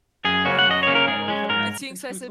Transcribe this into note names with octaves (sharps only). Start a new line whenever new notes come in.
F#2 G#4
C#3 A#3 C#4 F#4
F#5
F#2 D#5
C#3 A#3 C#4 C#5
A#4
G#2 G#4
G#3 C#4
G#2 A#4